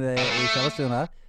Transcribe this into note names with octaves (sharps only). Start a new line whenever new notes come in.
A2
C#3
A#2
A3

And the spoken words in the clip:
i, i kjellerstuen her,